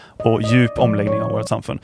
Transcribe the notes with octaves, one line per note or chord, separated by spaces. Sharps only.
D#5
D#5
D5
A#2 F3 G#3 D5
C#5